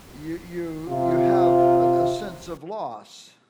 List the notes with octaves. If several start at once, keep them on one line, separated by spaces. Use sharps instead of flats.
C3 F4